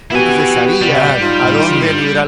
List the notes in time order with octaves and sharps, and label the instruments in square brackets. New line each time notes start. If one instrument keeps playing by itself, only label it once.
[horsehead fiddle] B3 G4 [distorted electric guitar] E4 G#5 [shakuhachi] F#4
[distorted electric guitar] G3
[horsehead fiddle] D#4 [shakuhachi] F4